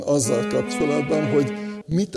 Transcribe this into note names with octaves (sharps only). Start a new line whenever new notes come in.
G#3
B3
G#3